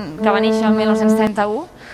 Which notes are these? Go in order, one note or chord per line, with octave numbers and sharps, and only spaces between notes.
A3
A3